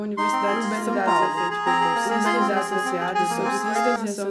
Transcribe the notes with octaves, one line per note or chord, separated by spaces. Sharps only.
D#4 C6
C4
G#4
A#3
F4
A#3
F4 A#5
G#4
G#4
G#4
C4 A#5
G#4
A#3
G#4
F4 C6
C4
G#4
G#4
C4
G#4
G#4 G#5
A#3
C4
G#4
G#5
G#4 F5